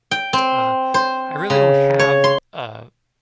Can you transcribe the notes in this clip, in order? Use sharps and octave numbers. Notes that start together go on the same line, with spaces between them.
G5
C4
C5
C#3
C#5
C6